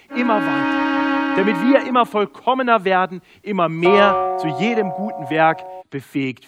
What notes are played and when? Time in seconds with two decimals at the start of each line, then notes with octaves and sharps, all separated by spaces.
0.14 C#4 D#4
3.85 F#3 F5 F#5 D6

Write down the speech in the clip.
immer weiter, damit wir immer vollkommener werden, immer mehr zu jedem guten Werk befähigt